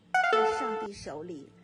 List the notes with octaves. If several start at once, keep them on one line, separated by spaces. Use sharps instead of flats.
F#5
F5
A4